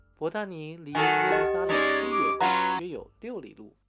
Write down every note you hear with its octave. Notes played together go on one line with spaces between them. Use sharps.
D#3 F#4 A4 F#5 G#5
G4 D#5
G#3 C#4 D#4 D5
D6
F#3 C#4 F4 B4 F#5 A#5